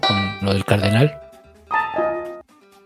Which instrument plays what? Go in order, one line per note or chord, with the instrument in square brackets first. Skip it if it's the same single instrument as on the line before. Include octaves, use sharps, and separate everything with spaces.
[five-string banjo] G4
[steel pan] E5
A5 A#5 D#6
F4 D#5 G#5